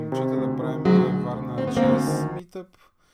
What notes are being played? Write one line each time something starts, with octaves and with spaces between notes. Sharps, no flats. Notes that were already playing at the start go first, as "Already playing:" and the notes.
Already playing: D#3
C3
D2
D#3
D2 F#3 G#3
D2
D2
D2 C4
B3
A#3 C4
D2
D#3